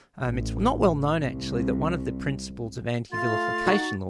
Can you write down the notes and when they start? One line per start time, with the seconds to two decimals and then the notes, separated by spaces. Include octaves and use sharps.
0.23 A1
1.19 C2
3.12 A3 F4 F5 C6 A6
3.66 D#4 F#4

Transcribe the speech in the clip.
Um, it's not well known, actually, that one of the principles of anti vilification law,